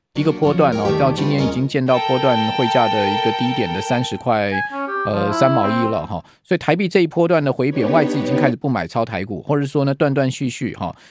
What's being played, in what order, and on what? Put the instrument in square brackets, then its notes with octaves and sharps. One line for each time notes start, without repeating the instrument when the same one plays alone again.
[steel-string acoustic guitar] C#3 F#3 A#3 D4
F3 F#3 C#4
A#4 C#5 G5
E2 D#3 E3 A3 G4
G3 A3 C4 F4 F#4 B4
E2 G#3 C#4 F4 A#4 D#5
[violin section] A4 A#4 G5
[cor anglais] G#5
C#4
G4
F3
E4
C4
[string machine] B3 D4 D#4 G4 B4 C#5